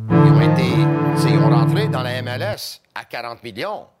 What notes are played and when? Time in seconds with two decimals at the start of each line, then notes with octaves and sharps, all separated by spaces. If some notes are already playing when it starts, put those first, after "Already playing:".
Already playing: A2
0.10 D3 E3
0.39 D#3 F3
0.68 D3 E3
1.57 A2